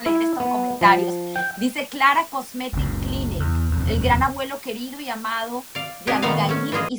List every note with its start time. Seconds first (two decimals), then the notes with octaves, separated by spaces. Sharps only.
0.06 E4
0.40 B3
0.81 F3
1.36 G5
2.73 F#1 C#2 C#3
3.40 E2
3.70 D#1 F2
5.75 D5 F5
6.07 C3 D4 G4 G#4
6.22 A#2 D#3 F3 A3 B3 F5
6.49 A3 C#4
6.72 E3 D4 F4 G#4 D#5